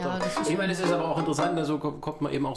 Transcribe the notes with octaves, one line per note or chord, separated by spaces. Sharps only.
B3 D#5
D#4 E4 F#4
D4 G#4 C5
C#4 G#4
F#3 D4 F5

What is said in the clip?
Ja, ist ich meine, es ist aber auch interessant, also kommt kommt man eben auch